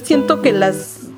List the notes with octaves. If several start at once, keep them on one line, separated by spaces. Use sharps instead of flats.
G#2 B4
D#3 G3